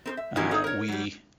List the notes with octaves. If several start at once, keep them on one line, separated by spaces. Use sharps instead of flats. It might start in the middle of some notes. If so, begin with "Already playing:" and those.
C4 A#4 C5
E5
C3 D#3 E3 F#3 G3 C#4
D#4 G#4 A4 C#5
A#4 C#5
F#3 G3